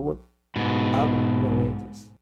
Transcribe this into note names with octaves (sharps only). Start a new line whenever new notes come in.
G#2 B2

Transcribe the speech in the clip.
un- algo. una lentes.